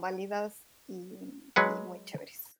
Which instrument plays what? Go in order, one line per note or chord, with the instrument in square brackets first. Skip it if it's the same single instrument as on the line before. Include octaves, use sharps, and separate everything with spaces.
[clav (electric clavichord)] F#3 G#3 B4 F#5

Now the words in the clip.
válidas y, muy chéveres.